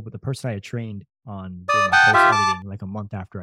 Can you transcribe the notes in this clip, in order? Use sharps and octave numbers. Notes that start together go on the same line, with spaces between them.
D5 D#6
F#5 G5 A5 D#6
F4 G4 E5
A5 D6